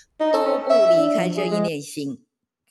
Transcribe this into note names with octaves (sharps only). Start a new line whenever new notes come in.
D#4
A4
C#4
E5
D4
F3
G#4
G#3